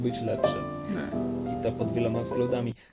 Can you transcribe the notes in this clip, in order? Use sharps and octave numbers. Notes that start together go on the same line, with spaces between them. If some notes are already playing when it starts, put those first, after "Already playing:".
Already playing: F1 E2 B2 G3
F5
E5
C5
G1 F2 D3 D5
E1 E2 B2 G3 E5
F5
F1 F2 E3 G3 E5
E5
C5
B4
C3 G3 C5